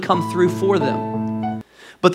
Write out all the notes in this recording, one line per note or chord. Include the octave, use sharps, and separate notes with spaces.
A2 B5
A2
A3 A5
A2
F#5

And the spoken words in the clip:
to come through for them. But